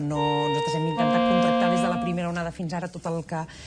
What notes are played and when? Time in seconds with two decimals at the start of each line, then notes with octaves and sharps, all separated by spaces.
0.13 A#4 A#5
0.98 A#3 C5